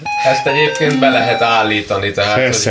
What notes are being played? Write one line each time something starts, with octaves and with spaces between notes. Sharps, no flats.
G#5
A#5
C5
C4
G5